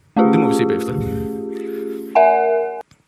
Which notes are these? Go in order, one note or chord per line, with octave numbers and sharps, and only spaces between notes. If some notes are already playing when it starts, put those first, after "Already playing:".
A3 C#4 F4 G4 G#4
A#4 E5 F#5 G#5